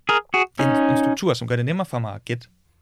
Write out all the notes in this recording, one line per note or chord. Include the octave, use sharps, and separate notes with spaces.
G#4 A#4
F#4 G#4
C#4 D#4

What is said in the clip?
Det er en, en struktur, som gør det nemmere for mig at gætte,